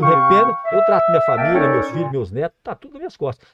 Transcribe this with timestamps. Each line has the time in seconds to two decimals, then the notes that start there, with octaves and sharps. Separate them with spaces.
0.02 F5 G5 C#6
0.65 E5
1.37 A#3 A#4 D#5 E5 G5 A5
1.54 C#4 D#4 A4 A#4 C#5 D5
1.91 A#2